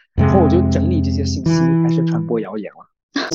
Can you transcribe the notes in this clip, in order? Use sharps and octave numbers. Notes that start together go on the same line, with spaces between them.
F2 C3 G#3
E3